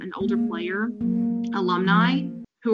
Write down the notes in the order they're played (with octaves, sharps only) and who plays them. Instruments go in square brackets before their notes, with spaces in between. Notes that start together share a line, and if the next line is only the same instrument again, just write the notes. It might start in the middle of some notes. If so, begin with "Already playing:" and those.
[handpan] G#3 [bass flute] A#3
[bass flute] F#3 [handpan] A#3
[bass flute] F3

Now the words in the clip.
an older player alumni who